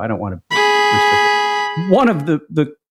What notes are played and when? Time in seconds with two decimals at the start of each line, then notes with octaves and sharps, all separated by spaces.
0.51 G#4 B5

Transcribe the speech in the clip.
I don't want to restrict it. One of the the